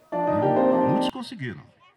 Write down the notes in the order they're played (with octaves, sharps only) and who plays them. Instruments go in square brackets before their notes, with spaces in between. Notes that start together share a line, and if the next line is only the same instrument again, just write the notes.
[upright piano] F3 D4 D5
D#4 D#5
A#3 G4 G5
C4 C5
F3 D4 D5